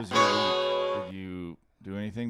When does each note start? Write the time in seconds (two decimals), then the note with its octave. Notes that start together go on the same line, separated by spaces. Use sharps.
0.11 B2 G#3 C#5